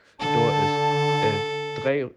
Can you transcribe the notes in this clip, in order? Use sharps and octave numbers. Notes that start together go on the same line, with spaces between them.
D3 A4 A5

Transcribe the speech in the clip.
Da ist 11 drei